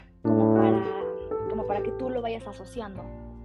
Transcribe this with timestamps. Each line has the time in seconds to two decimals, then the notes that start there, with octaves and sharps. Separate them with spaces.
0.25 A2 D4
0.41 E4
0.56 F#4
0.70 G4
0.85 A4
1.01 B4
1.31 A4
1.46 G4
1.61 B4
1.70 A4
1.78 G4
1.86 A4